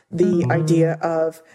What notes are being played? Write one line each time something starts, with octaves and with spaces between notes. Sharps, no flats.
G#3
F3
B2
D#3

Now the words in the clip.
the idea of